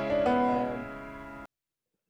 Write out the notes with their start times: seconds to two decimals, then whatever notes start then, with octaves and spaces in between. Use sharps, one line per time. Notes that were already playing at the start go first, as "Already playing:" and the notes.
Already playing: C#3 G#3 C#4 E4
0.10 D4
0.26 B3